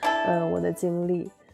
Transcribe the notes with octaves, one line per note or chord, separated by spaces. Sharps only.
D4 E4 A4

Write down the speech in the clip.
呃，我的经历，